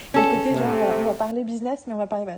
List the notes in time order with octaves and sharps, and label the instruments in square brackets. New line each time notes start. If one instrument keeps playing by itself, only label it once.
[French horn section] E2 [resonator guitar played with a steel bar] C#4 A4
[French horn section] C3 A3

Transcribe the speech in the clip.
Il y a le côté Ouais. genre, euh, on va parler business, mais on va parler.